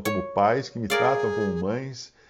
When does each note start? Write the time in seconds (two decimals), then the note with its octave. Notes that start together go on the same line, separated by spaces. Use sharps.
0.05 C#5
0.90 G#4 A#4 D5 F5